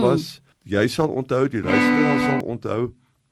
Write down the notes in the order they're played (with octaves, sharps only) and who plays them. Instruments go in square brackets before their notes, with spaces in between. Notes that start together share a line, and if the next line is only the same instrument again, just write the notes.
[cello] D3 B3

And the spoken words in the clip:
was. Jy sal onthou, die luisteraars sal onthou